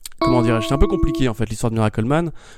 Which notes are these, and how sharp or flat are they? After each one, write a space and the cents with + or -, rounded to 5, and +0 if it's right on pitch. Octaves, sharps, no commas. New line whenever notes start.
E4 +0 C#6 +0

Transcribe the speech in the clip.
Comment dirais-je C'est un peu compliqué en fait l'histoire de Miracleman.